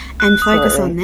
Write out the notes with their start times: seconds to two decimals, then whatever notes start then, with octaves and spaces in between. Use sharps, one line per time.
0.20 F#6
0.42 D#6